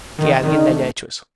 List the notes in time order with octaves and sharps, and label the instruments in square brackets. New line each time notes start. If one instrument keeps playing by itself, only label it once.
[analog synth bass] D#3 [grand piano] D#4
[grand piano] C4
[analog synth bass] D#3 [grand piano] D4
[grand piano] A3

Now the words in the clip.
que alguien le haya hecho eso.